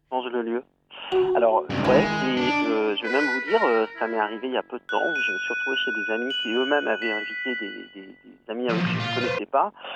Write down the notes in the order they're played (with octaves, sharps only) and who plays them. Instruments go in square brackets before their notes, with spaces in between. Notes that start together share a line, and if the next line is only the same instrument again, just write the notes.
[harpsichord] F#4
[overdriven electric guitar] C#2 G2
[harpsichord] D#3 E4 [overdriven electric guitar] G#3
[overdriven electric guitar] D4
[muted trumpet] B4
A#4
E4
[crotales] F#6
D#7
F#7
B6
[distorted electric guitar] F3 F#3
A#2
F4
B4 C5